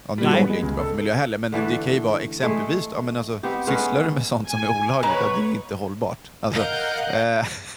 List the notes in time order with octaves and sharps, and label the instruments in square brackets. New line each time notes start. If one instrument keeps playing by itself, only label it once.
[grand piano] G3
B3
G#3
C#2
A4
[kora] D3 E3 A3 D5
G#3 A3 G#4
B3 C4 D#4 G4
G#3 A3 B3 C#4
[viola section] G#5
[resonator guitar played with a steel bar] B2 A#5 [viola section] B4 C#5
[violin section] A#4 D#5 F5 F#5 G6